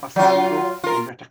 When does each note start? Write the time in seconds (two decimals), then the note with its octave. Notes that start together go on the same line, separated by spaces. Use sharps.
0.16 F#3 F4
0.84 F4 A#4